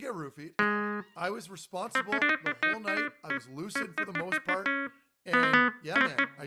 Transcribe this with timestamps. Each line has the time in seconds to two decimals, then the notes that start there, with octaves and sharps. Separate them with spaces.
0.59 G#3
1.95 C4
2.12 C#4
2.22 D4
2.29 D#4
2.46 D4
2.63 D#4
2.88 D#4
2.97 D4
3.30 C#4
3.75 C#4
3.98 D#4
4.15 D4
4.32 D#4
4.49 D4
4.66 C#4
5.33 B3
5.43 C4
5.53 B3
5.96 C#4
6.01 C4
6.18 C#4